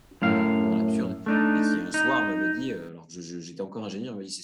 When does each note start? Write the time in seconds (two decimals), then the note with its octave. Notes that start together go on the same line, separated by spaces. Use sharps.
0.22 F#2 A2 F5
1.26 A3 D4 D#4
1.94 D#4